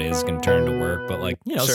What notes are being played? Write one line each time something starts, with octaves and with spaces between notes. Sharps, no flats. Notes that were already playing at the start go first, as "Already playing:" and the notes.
Already playing: B3
B3
B2 B4